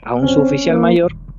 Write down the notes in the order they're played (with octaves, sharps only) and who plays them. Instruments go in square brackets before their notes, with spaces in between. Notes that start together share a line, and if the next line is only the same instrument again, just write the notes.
[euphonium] C4 [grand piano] C#4
[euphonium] A#3